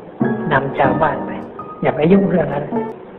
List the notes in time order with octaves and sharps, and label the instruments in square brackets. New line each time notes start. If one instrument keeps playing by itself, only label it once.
[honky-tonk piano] B2 A3 A#3 G#4 G#6
G1 D#2 D4 A#5 D#6 A6
D#6
C4 D5 A#6
A#3 A4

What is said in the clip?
นำชาวบ้านไปอย่าไปยุ่งเรื่องนั้น